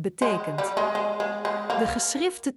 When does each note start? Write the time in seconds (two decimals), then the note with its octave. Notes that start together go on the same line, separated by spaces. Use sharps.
0.22 G#3
0.58 G3
0.77 G#3
0.95 G#3
1.20 G#3
1.45 G#3
1.70 A#3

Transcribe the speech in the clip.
betekent. De geschriften